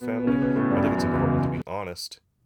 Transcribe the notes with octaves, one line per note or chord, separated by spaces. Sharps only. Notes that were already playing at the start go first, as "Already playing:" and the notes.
Already playing: B2 B3
B3
C#3 C#4
B2 B3
A2 A3
G2 G3
F#2 F#3
E2 E3
C#2 C#3
B2